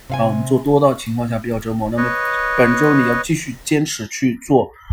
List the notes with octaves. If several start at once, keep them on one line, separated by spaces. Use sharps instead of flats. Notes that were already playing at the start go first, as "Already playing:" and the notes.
C3 F5 G#5
B4 C#5 D#5